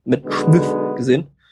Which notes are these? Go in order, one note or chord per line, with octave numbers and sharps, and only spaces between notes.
B1 D3 G#3 B3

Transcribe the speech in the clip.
mit Smith gesehen